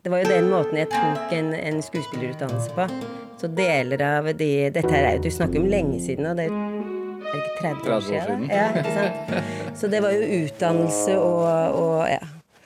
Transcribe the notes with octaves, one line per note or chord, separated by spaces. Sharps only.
B3 A4 G5
A#3 C4 G#4
E5
F#2
B4
D#3
A#2
D3
C4
A#3
A#4
E2 D#4 F#4 B4
F#1 F2
G#3
F#4
D#5
E4
E3 F#3 G#3 B4 E5
D2 E3 A#4 A5
G#2 D#3 F#3 A#3
A2
G#2
C#4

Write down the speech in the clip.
Det var jo den måten jeg tok en, en skuespillerutdannelse på. Så deler av de Dette her er jo Du snakker om lenge siden, og det er jo er det ikke 30 år 30 år siden? siden. Da? Ja, ikke sant? Så det var jo utdannelse og, og ja,